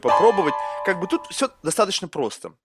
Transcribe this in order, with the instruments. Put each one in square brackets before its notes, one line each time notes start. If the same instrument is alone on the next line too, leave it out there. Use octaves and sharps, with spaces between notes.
[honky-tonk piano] D5 G#5 A5 B5 C6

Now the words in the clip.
попробовать, как бы тут все достаточно просто.